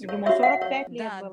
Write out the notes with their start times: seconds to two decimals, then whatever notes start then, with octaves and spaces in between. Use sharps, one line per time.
0.09 C#5
0.26 F#4 C#5 E5
0.43 F#5
0.62 C#5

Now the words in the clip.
Ему 45 лет да, было.